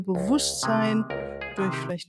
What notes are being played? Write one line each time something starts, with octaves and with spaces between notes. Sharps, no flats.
C#2
C3 D#3 G#3
C#2 A#4
G#4
C3 D#3 G#3
G4